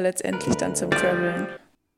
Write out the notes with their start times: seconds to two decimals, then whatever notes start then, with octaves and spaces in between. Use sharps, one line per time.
0.33 D2 A#4 B4
0.92 F3 G3 D5 G6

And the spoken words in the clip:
letztendlich dann zum Graveln.